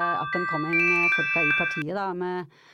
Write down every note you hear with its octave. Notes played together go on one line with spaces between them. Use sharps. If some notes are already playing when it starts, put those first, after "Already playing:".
Already playing: D6 G6
B6
D7
E7
D7
E7
D7
G6
G6